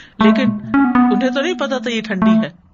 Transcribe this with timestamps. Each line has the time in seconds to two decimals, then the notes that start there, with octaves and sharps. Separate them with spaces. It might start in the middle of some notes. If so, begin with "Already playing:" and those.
0.21 A3
0.31 G#3
0.47 B2
0.64 A3
0.74 C#4
0.84 B3
0.95 B3
1.59 A3
2.22 A3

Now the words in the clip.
لیکن انہیں تو نہیں پتا تھا یہ ٹھنڈی ہے۔